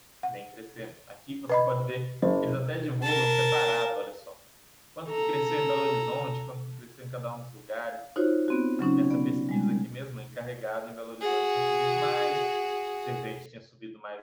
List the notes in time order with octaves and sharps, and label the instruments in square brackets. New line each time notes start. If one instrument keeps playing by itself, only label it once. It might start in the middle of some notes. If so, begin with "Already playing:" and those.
[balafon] F#5
B4 D#5 B5
[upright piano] F#1 [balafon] C5
[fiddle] A#4 A5
[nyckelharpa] A4 A#5
[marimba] D#4 F4 F#4 C5 C#5
B3 C4 F#4
C#3 F#3 C#4 D#4
B3 D5
G3 G#3
[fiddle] F#4 G#4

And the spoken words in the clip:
vem crescendo. Aqui você pode ver que eles até divulgam separado, olha só. Quanto que cresceu em Belo Horizonte, quanto que cresceu em cada um dos lugares. Nessa pesquisa aqui mesmo, encarregado em Belo Horizonte tinha subido mais, servente tinha subido mais